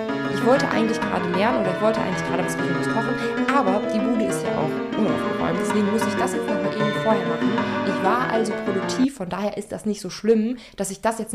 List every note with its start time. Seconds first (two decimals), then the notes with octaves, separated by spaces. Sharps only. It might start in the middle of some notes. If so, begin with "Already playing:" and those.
Already playing: A3
0.09 C#3
0.25 C#3
0.41 B3
0.55 E3
0.72 D#4
0.87 A#3
1.02 G#2
1.18 G#3
1.34 G#2
1.49 E4
1.65 D3
1.80 E4
1.96 E2
2.12 E3
2.27 C3
2.42 E3
2.59 C#3
2.75 C#3
2.89 C#3
3.05 A#3
3.21 A#3
3.37 B3
3.51 B3
3.67 B3
3.83 E4
3.99 C4
4.14 E4
4.29 D#3
4.45 A3
4.61 C3
4.76 A#3
4.92 D#4
5.08 A#2
5.24 G#3
5.39 B3
5.55 G#3
5.70 G#2
5.86 G3
6.01 G#2
6.17 F#3
6.33 A#3
6.48 D4
6.64 D3
6.80 D3
6.95 D3
7.10 A#3
7.26 A#3
7.41 B2
7.58 G#2
7.72 D4
7.89 D4
8.04 F#4
8.19 E3
8.35 F#4
8.51 A3
8.66 A#2
8.82 F3